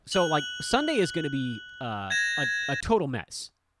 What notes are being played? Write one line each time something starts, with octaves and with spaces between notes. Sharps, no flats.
F#6 F#7
G#6 A#6 E7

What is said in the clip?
So, like, Sunday is going to be uh, a, a total mess.